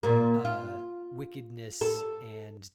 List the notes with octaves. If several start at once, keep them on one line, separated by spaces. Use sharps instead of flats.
A#2 A#3
F4
A4